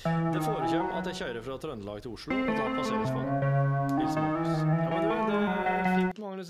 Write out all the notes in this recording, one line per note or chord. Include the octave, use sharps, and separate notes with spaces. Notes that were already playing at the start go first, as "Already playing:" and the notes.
E3
D#3
E3
F#3
C4
A3
C4
A3
C3
C#3
C#3
D#3
D#3
E3
D#3
E3
E3
A3
G#3
F#3
F#3
F#3